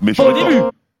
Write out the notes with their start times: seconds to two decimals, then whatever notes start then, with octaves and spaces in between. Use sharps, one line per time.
0.20 A#3 C4
0.40 C#4
0.50 A#3 C4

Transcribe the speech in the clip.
Mais Pas au début.